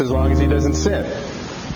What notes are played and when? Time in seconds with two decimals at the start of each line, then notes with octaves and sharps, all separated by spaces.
0.12 D#2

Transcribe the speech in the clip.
as long as he doesn't sin.